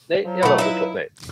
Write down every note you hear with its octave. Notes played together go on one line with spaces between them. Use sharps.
F3 F#3
B2 A3 F#5 B5
D#4 E4 B4 E5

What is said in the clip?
Nee, jawel, dat klopt. Nee,